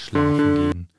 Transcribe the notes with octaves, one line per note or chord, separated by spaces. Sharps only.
D3 C6
D3